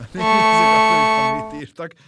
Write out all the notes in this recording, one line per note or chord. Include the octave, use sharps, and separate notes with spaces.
A3 C#6